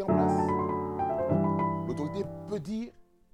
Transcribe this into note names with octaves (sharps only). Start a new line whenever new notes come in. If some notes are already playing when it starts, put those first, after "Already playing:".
F#2 D3 F#3 A3 E5
F#5
G5
A5
B5
C6
B5
G5
E5
C5
G2 E3 G3 E5
B5
B5